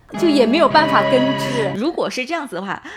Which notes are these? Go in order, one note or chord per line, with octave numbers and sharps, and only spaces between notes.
G2 E3 G#3 G#4
C#3 G3 C#5 D#5 B5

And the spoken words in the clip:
就也没有办法根治。如果是这样子的话，